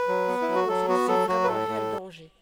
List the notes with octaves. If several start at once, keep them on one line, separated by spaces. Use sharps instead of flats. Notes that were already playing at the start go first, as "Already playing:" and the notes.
Already playing: B4
F#3
B3
E4
F#3
F#4
F#3 A4
B3 F#4
F#3 A4
F#3 F#4
B4
A2 A4
A2